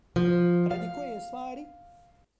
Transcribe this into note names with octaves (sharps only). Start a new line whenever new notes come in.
F3
F5